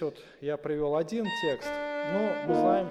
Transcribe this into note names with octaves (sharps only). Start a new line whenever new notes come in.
A#5
D4
A#3 B3 D#4 F4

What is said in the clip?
вот я привел один текст, но мы знаем,